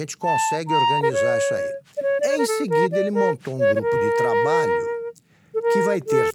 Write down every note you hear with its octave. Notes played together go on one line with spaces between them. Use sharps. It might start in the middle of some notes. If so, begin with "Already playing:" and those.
A5
A#5
A#4
C#5
D5
C#5
D5
C#5
A#4
A4
A#4
D5
A#4
C#5
C#5
A#4
A4
A#4
A4